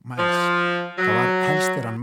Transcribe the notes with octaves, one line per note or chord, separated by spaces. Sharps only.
F3
F#3